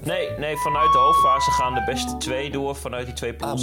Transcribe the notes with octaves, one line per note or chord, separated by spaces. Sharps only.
D5
B5
C#6
B5
G5
B3
D#4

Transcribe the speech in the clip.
Nee, nee, vanuit de hoofdfase gaan de beste twee door vanuit die twee Ah, pools.